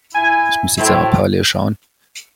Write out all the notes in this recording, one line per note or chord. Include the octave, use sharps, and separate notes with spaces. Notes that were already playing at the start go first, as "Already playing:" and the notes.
E4 G#5
A2 F#3 E4 C5 G5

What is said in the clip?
ich müsste jetzt ja mal parallel schauen.